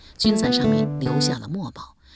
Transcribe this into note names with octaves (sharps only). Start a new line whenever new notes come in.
F3 A3
B3
D3 A3
D3 B3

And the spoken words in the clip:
均在上面留下了墨宝。